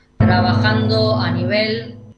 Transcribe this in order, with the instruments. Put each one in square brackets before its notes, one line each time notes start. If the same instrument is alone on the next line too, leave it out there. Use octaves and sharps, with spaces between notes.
[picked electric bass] G#2 B2 A3